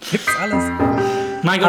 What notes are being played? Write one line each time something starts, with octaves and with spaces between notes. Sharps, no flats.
D#6 G6 B6 C7
F2
E1 A1
G4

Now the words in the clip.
Gibt's alles. Mein Gott.